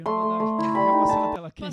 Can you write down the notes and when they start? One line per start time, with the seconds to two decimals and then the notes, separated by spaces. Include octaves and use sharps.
0.06 A3 C6
0.23 A3
0.40 A3
0.58 E4
0.75 G3 B5
0.92 D#4
1.09 D#4 A5